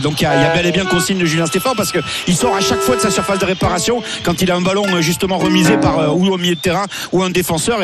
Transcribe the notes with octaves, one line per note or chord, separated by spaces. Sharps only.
E3
D#3
F#4
E6
E4 G4 A4 E6
A3
F5 A5
D#4 C#5 D#5
C#3 F#3 G#3